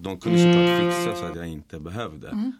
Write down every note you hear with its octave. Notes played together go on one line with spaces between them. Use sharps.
F3